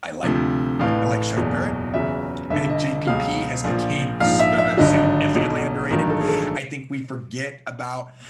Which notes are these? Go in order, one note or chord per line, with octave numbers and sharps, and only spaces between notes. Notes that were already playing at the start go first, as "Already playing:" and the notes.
D2 C3 F3
A1 A2 E3 F5
F#1 E2 B2 F#3
E2 C#3 F#3 E5
G1 G2 D3 E5
D#5
C#2 B2 F#3 F5
A#1 A#2 F3
A#1 G#2 F3 F5
E5
E5
G#1 G2 D3 F#3 D#5
B1 B2 F#3
A1 G2 D#3 F#3 A#4
A4
G#4
A4